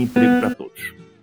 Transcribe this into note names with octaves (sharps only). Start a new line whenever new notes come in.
B3